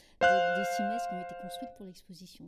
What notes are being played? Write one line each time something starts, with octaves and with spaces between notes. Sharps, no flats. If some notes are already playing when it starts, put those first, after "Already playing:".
C5 F5 F#6